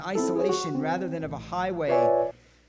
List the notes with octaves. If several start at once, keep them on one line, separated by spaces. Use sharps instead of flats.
C4 E4 A4
G#4 C#5
F#4
C4
A1
F4 B4 C#5 D5 E5 G#5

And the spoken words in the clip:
isolation rather than of a highway,